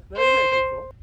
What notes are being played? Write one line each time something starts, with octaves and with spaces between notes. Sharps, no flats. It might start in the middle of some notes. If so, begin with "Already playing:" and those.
C5